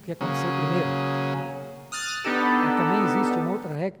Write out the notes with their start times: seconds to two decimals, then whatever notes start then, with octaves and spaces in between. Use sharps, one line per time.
0.21 C#3 F#3 A#3 C#4 G#4
1.92 D#6 F6 F#6 A6
2.24 B3 D4 D#4 G4 A4